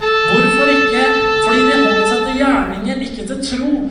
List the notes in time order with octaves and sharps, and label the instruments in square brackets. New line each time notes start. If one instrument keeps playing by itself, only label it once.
[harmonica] A4 A5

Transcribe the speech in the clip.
Hvorfor ikke? Fordi de holdt seg til gjerninger, ikke til tro.